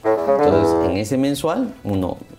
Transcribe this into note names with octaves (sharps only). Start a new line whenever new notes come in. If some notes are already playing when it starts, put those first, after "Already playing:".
A2
E2
C#3
D3
E2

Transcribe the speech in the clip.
Entonces, en ese mensual, uno